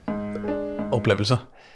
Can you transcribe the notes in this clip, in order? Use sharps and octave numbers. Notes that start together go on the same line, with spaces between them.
G#2
G#3 D4
G#2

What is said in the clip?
opplevelse?